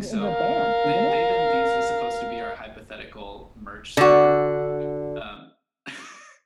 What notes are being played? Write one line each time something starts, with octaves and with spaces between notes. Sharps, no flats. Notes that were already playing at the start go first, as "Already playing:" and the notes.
A#4 F5
D3 F#4